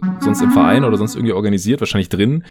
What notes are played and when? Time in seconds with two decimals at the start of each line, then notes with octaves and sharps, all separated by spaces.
0.02 F#3
0.21 C#4
0.39 B3
0.51 C#4
0.63 B3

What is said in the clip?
sonst im Verein oder sonst irgendwie organisiert, wahrscheinlich drin.